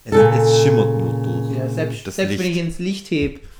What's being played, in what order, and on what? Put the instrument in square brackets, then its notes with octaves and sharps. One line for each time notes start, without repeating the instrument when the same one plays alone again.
[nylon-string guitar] A#2 C#3 A4